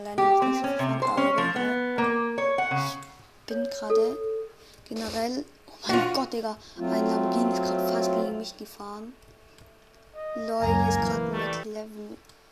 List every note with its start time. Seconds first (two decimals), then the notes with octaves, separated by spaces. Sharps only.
0.18 G4
0.42 C4
0.64 C#4
0.79 C3
1.02 C5
1.17 C#4
1.38 F3
1.56 B3
1.98 A#3
2.38 C#5
2.58 F#5
2.71 C#3
3.51 C#5
3.90 A4
5.89 D4 F4 F#4
6.78 F#3 A3 C4 F4
10.15 D#5
10.61 C#2 F#2 A#3 G#5 A#5
10.99 E3
11.33 G3 A3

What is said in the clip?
alleine macht nicht so viel fahren. Aber egal. Ich bin gerade generell mein Gott, Digga. Ein Lamborghini ist gerade fast gegen mich gefahren. Lol, hier ist gerade ein McLaren